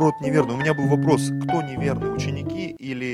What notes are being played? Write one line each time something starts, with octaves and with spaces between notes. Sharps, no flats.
A5
C4
A#5
A6
C#3
F#5
A1
G4
G1
E4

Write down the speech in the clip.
род неверный. У меня был вопрос, кто неверный, ученики или